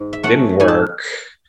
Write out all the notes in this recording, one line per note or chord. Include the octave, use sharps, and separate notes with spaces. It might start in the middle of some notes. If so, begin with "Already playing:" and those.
Already playing: G#2
E5
F#3 A3 C#4 F#5
G#2 G#5
A5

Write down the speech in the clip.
didn't work,